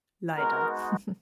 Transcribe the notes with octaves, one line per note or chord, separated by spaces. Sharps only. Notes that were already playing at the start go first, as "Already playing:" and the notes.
G#3 B3 D#4 F#4 A#4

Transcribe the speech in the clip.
Leider.